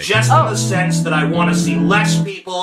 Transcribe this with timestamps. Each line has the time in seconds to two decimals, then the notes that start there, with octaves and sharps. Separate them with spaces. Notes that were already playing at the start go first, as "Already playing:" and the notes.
0.14 B2 A3 E4 B4
0.44 B2 A3 E4 B4
0.74 E3 B3 D4
1.04 E3 B3 D4
1.34 D3 F3 A3 E4
1.64 D3 F3 A3 E4
1.94 E3 G#3 D4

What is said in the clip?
Just Oh. in the sense that I want to see less people